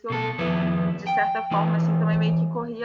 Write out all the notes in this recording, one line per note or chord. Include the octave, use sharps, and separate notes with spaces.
B2 A4
F2 D#3 B3 E4 B4
G5
E3 G#3 D#4